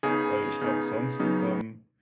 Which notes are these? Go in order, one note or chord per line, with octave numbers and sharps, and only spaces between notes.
C#3 B3 D#4 G#4
C#3 B3 D#4
C#3 F#3 B3 D#4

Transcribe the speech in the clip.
Weil ich glaube, sonst, ähm,